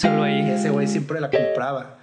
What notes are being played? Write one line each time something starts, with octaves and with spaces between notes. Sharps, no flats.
G#3 F4 G4 F5
G4 A4 C#5 D#5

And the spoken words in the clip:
Solo Y ahí. ese güey siempre la compraba.